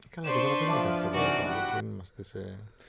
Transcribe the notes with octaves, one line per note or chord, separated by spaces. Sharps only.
D4 B4 C5 C6 C#6 E7
F3 E5 A5 D6
C3 D#3 E3 F#4 D5
E4 F#4 G4 F#5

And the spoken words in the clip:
Καλά, και τώρα δεν ζούμε κάτι φοβερό πάντως. Δεν είμαστε σε.